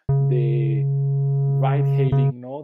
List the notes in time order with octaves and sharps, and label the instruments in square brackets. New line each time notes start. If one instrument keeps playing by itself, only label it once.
[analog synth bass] C#3
C#3